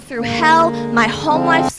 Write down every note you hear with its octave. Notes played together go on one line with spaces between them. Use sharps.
D3 G#3 A#3
D3 F3 G#3 C4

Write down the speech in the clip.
through hell, my home life's